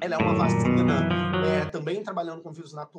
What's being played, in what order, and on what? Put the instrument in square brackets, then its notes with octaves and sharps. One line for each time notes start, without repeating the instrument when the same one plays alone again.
[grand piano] F#2 D#3 G3 [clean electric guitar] A2
[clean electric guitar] A#2
B2
E3
F3
F#3